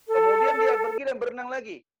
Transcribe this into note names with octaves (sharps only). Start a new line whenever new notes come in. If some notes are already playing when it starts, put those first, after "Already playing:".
A4